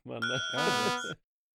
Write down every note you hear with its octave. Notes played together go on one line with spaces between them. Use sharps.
F6 F#6
B3